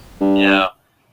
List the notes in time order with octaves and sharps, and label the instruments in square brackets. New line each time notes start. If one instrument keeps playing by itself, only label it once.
[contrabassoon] G2